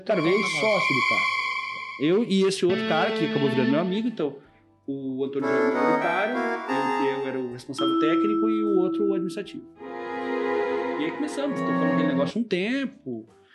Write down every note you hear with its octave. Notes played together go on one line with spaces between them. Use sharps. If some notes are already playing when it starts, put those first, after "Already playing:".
C6 C#6 D7
A3
C#4 D4 E4 A4
B3 C#4 D#4 D#5 F#5
E5 G5
A#3 E4 F#4 F5
C4 G#4 A5 A#5
E4
C4 F4 G#4 A#4 B4
E3 F3 C4 A#4 C#5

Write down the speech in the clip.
Cara, o virei negócio. sócio do cara. Eu e esse outro cara, que acabou virando meu amigo, então o Antônio João era o majoritário, eu, eu era o responsável técnico e o outro o administrativo. E aí começamos, tocamos aquele negócio um tempo,